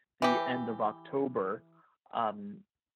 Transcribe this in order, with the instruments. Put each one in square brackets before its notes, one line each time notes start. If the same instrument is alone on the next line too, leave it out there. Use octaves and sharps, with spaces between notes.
[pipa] E3 G4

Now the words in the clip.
the end of October, um,